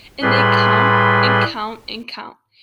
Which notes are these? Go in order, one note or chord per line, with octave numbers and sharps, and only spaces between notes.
A2 G3 G#4 B4 B5 C6